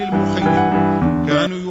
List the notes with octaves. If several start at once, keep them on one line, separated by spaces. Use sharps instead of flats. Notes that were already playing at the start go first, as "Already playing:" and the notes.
Already playing: F#5
G2 E3
G2 E3 G5
F#5
G2 E3
E2 D3
D3 D5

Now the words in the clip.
المخيم كانوا